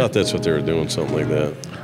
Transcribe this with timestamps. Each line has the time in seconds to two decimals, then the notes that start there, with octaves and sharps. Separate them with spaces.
0.20 B2 G#3 D#4
1.07 B2 G#3 D#4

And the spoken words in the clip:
thought that's what they were doing, something like that.